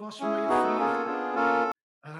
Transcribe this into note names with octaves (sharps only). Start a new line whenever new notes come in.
C#4 E4 G#4
B3 D#4 F#4 G#4
A4
A#3 C#4 F4 G#4
B3 D4 F4 G#4
A#3 C#4 F4 A4